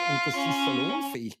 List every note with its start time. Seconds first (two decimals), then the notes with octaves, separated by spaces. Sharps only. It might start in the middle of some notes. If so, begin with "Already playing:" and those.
Already playing: F4
0.35 C#4